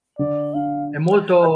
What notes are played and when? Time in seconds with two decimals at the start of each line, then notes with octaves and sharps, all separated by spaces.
0.19 D3 D5
0.54 D4 F5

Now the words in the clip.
è molto...